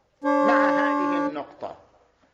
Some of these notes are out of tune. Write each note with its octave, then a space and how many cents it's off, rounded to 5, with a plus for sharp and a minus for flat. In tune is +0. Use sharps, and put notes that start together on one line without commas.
D4 -25 C5 +45